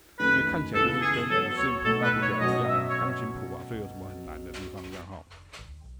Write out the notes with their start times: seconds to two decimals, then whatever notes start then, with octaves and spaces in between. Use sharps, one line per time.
0.19 F#2 D#3 A3 B4
0.74 C#2 C#3 E3 B3 A4
1.02 G#4
1.30 F#3 B3 F#4 A4 C#5
1.58 C#5
1.84 B2 A3 D#4 A4
2.03 B4
2.22 C#5
2.40 B2 F#3 C#4 D#5
2.68 E5
2.89 C#5